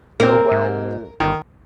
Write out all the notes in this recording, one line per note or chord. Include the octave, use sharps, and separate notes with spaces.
A#2 A#3 C4 A#4
G#2
G1 D#3